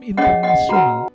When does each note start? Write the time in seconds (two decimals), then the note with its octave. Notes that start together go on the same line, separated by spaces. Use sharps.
0.17 C#4 G#4 C#5 D#5 F#5
0.43 D#5 F#5
0.69 F#4 B4 F#5 A#5